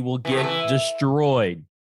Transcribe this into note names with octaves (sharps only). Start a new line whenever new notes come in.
E3
C3
A3
E3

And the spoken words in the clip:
will get destroyed.